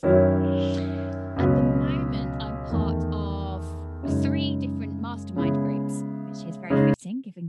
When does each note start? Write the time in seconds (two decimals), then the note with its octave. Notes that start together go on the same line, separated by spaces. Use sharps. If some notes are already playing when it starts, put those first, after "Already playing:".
0.03 F#2 D#3 F#3 C#4 E4
1.36 C#2 B2 F#3 B3
2.70 E2 D#3 A3
4.03 F#2 C#3 G#3 D#4
5.36 C#3 G#3 B3 E4
6.70 C#3 G#3 D#4